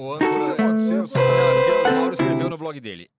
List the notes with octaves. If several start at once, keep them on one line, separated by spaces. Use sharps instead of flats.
D#4 F#4 A4
A3
C3 B4 C5
C4 A4 F#5
D2 C3 E4